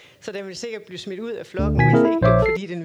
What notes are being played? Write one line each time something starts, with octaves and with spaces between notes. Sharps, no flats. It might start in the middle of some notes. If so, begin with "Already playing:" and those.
D2 D3
B2 D#3 G#5 B6
A#3 C4 E4 G#4 A#4
E4
A#1 C5 C#5 E5 D6
A4 C7